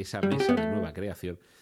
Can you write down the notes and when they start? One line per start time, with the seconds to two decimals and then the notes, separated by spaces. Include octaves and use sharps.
0.23 G3
0.31 C#3
0.40 G4
0.49 B3
0.57 A3